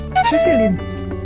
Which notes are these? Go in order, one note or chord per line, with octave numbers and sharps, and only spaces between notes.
F#5
A#5
E5